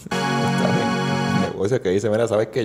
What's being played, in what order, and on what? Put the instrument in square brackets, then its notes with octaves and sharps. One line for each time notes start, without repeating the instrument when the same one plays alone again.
[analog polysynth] C#3 F#3 A#3 G#5 C#6 F#6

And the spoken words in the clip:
yo estaba en, en negocios que dice, mira, ¿sabes qué?